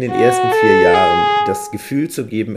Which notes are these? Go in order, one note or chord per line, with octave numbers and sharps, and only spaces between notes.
F#4
A4
G#4